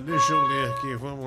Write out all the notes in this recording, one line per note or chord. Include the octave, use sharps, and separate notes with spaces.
C#5